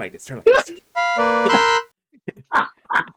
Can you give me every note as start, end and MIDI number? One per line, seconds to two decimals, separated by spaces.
0.96 1.17 77
0.96 1.17 83
1.18 1.46 58
1.18 1.46 71
1.18 1.46 74
1.49 1.77 70
1.49 1.77 83
1.49 1.77 84
1.49 1.77 88
1.49 1.77 90
1.49 1.77 91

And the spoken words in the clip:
like this, turn like this.